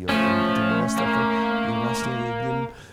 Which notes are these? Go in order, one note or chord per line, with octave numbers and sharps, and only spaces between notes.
F3 A3 C#4
A#3